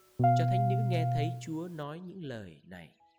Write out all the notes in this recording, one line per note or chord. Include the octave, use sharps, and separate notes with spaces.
B2 F5